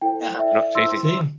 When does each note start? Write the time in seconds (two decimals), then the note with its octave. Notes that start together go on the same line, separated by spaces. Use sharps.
0.02 E4 A4 C5 G5
0.39 E4 A4 D5 E5
0.75 E4 C5 C6 E6